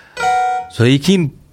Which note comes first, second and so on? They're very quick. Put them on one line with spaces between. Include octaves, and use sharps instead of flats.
B4 A#4 F#5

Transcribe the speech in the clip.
Så jag gick in